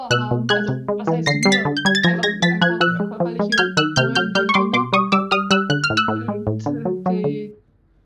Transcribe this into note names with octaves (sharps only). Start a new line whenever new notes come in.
B2 E6 F#6
B2
G#3 F#6 G#6
C3
G#3
E3
D3 A#6 C7
G3 C7
A6 B6
D3
G6
G3 G#6
A6
F3 G#6 A#6
G#3 G#6 A#6
F3 A6 B6
F3 F#6 G#6
F3 E6 F#6
G#3
F3
G#3
G#6
F#3 F6 G6
D#3 E6 F#6
C3 F6 G6
F#3 F6 G6
G3 F6 G6
C#6
G3 C6 D6
B2 C6 D6
G3 C#6 D#6
G3 D6 E6
G3 D#6 F6
G3 E6 F#6
D3 F#6
F6
A2
E6 F#6
A2
G#3
A2
D3
F#3
F#3
D3